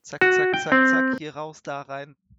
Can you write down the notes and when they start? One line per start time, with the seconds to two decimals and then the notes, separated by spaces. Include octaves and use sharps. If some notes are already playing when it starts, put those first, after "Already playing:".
0.21 F#4
0.54 G5
0.72 C4